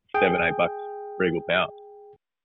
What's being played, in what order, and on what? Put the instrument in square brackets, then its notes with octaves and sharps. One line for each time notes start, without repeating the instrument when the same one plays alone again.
[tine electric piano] G#4 G5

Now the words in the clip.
seven, eight bucks Regal Power,